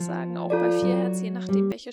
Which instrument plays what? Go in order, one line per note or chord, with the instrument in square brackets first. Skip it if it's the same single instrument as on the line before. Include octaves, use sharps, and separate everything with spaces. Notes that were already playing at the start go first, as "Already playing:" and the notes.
Already playing: [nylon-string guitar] F3
[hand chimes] F4 A4 D5
[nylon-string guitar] F#3
G3